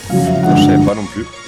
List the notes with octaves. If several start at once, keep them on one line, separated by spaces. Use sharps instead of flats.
F2 C#3 F#3 F5
E5
G2 D3 F3 G#3 F#5